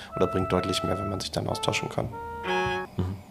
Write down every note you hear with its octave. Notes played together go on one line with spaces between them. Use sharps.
E5
A4
A#4
F#3 G#5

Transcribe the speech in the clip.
oder bringt deutlich mehr, wenn man sich dann austauschen kann. Mhm.